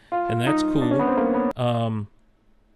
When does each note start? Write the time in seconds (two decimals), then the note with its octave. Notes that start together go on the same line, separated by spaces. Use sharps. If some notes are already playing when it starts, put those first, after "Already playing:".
0.12 F4
0.47 D#4
0.81 D4
0.91 C#4
0.99 B3
1.07 C4
1.17 A#3
1.34 B3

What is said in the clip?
and that's cool. Um,